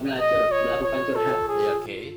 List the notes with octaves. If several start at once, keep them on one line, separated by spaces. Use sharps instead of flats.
D#5
C#5
C#5
A4
G#4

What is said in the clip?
melacur, melakukan curhat. Ya oke.